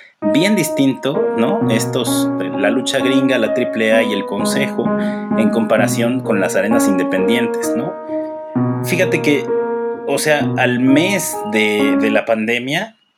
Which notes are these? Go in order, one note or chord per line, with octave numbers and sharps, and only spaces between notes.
D#4
D#4
A#3
B2
C#4
C#4
C#4
D#5
B3
G#3
G#3
G#3
B2
A#3
C#4
A#3
D#4
D#4
B2
A#3
A#3
A#3
B2
D#4
G#4
C#4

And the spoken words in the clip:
bien distinto, ¿no? Estos, la lucha gringa, la AAA y el Consejo, en comparación con las arenas independientes, ¿no? Fíjate que, o sea, al mes de, de la pandemia,